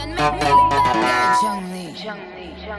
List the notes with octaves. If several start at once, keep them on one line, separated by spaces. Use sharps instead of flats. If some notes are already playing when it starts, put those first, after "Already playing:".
D3
D3
C#3
C#3
B2
A2
B2